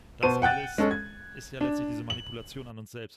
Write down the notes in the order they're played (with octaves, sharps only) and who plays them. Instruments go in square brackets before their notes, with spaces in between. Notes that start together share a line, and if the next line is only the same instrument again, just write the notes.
[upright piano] B2 C5 A5 D#7
F#5 G5 F#6 A6
G#3 C#4 A4
G#6
D4
F#7